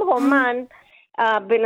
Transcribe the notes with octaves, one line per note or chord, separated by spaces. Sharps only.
C#4